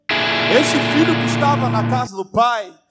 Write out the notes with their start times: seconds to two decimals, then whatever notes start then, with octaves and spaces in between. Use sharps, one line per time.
0.11 A#2 D3 D4 E4 G#4